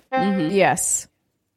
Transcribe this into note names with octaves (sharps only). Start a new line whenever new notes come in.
C4